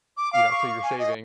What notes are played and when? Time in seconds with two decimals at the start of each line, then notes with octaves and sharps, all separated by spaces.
0.17 D6
0.33 F5
0.51 C#6
0.67 C#6
0.83 G#5
0.98 D#5